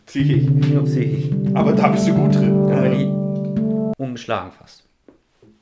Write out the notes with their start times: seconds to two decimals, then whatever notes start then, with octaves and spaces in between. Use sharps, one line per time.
0.20 D3
0.34 C3
0.48 D3
0.61 F3
1.32 G3
1.46 G3
1.60 A3
1.74 G3
2.02 G3
2.16 D3
2.30 G3
2.44 G3
3.57 A3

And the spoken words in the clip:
Psychisch. Nur psychisch. Aber da bist du gut drin. Da bin ich ungeschlagen fast.